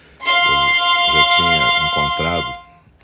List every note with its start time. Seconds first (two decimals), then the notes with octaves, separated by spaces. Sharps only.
0.23 F5 C6